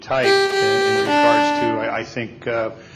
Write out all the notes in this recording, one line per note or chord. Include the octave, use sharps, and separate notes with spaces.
G4
G4
D4